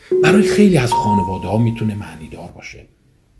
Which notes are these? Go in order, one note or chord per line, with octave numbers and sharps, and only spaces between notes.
F#4
A#5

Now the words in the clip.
برای خیلی از خانواده ها می‌تونه معنی دار باشه.